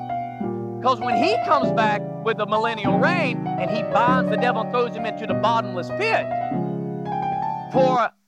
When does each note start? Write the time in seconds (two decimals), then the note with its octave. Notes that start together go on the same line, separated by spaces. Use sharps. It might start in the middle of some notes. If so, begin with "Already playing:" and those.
Already playing: B2 F#5 G5
0.09 F5
0.40 A#2 G3
1.01 F#5
1.11 F5
1.22 E5
1.32 F5
1.42 F5
1.52 E5
1.62 C#3 E3 G3 D5
2.55 A5
2.84 C3 D#3 F#3 G5
3.46 F#5
3.58 E5
3.67 D#5
3.77 D5
3.91 C#5
4.07 D3 F#3 C#5
4.17 D5
4.27 D#5
4.38 G5
4.98 F5
5.29 B2 G3 D#5
5.90 D#5
6.21 E5
6.31 F5
6.41 F#5
6.51 C#3 F3 G#3
7.05 G#5
7.12 G5
7.22 G5
7.32 G#5
7.42 A5
7.73 D3 F3 G#3 G#5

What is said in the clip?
Because when he comes back with the millennial reign and he binds the devil and throws him into the bottomless pit for